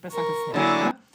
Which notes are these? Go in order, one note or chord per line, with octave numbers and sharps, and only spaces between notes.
A#4 C#6
D3 F#3 A#3 E4 G#4